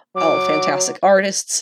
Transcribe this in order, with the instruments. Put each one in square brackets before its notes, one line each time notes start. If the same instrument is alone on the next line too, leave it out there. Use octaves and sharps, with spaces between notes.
[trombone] F#3 [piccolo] D6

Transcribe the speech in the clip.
all fantastic artists.